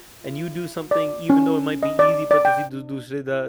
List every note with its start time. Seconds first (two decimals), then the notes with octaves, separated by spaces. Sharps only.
0.91 D5
1.30 C#4
1.83 D#5
1.99 D5
2.31 D5
2.45 G5